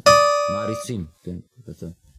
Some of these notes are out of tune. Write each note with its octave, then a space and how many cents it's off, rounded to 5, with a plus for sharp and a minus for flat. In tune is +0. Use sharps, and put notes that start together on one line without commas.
D5 -10 D#6 +0